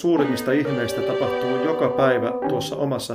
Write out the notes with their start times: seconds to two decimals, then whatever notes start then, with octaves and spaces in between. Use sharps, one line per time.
0.16 B3 C#4 D#4 A4
0.65 C#4 G4 A#4 D5
1.23 B3
1.98 C4 C5
2.42 D#3 C#4 G4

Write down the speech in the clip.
suurimmista ihmeistä tapahtuu joka päivä tuossa omassa